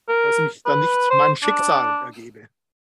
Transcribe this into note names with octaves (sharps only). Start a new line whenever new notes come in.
A#4
B4
C5
D4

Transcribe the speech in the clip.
dass ich mich dann nicht meinem Schicksal ergebe.